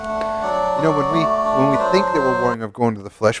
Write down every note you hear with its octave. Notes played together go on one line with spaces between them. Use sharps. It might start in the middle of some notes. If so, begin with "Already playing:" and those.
Already playing: A3 F#5
D4
F#3 D5
F#4
A3
D4
B4
F#3 C5
F#3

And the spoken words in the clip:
You know, when we when we think that we're warring of going to the flesh,